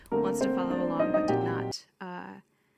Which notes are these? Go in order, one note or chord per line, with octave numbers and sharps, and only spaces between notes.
D3 A3 A#3 C4 A#4
C4 C5
D4 D5
D#4 D#5
D#4 D#5
A#2 F#3 C4 G4 G5